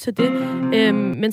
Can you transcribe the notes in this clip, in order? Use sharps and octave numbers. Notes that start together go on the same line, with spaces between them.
F3 C4
C3
C3
F3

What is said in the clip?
til det. Øhm, men